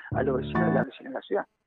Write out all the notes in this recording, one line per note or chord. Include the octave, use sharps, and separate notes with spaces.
D2
A2 E3 F#5 C#6 A6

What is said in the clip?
a los vecinos de la vecina de la ciudad.